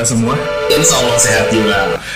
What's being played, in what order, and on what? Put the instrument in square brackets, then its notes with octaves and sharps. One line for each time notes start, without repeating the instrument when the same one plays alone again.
[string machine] A4 B4 D5 F6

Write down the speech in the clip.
semua Insya Allah sehat jiwa.